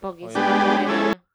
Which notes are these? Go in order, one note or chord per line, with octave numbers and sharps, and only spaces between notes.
G#3 B3 D4 G4
G#3 C#4 E4 A4